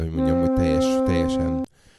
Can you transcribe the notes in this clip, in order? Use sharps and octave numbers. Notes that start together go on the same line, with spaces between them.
C4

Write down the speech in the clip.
hogy mondjam, hogy teljes, teljesen